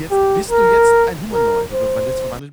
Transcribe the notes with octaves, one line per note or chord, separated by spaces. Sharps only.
G4
A#4
A#4
C5